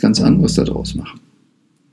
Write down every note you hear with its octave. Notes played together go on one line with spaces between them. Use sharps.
B1 G2 E3 G3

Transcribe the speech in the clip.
ganz anderes daraus machen.